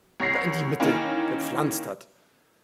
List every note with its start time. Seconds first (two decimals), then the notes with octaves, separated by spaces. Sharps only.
0.20 C2 C#5 A#6 C7
0.80 D#3 E3 A#3 C#4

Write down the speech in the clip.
da in die Mitte gepflanzt hat.